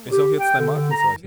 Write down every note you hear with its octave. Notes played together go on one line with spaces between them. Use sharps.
G4
G5
D3
D3
A#5